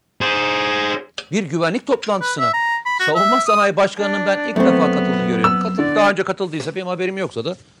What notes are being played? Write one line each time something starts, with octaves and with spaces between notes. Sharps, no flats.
G#4 C5
B4
E5
A#5
B5
F#4
E5
D#6
D4
F#2 A3 B3 C4
E6
D3 D5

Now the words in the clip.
Bir güvenlik toplantısına Savunma Sanayi Başkanı'nın ben ilk defa katıldığını görüyorum. Katıl, daha önce katıldıysa benim haberim yoksa da